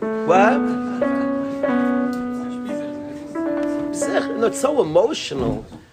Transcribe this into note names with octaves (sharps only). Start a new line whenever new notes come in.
A3
B3
C#4
C#4
B3
D4
E4
D4
D4
C#4